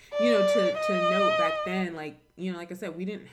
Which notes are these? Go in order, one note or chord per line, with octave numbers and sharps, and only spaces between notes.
D5
D#5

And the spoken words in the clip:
you know to to note back then like, you know, like I said, we didn't